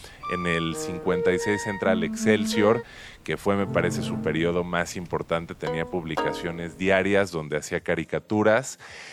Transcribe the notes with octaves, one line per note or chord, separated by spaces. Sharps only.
D6
D#3
A#4
A#5
A3
A3
A#4
G#2 C3 D#3 A3
B3
C#3 A#3 D#4